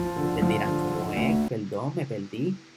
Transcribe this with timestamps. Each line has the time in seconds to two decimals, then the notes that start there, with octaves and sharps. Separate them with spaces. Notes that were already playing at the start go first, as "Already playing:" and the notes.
Already playing: F3
0.16 D3
0.42 F3
0.67 D3
0.92 D3
1.16 D2